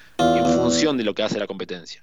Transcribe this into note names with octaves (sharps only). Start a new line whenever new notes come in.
E2 F4
E2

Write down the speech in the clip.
en función de lo que hace la competencia.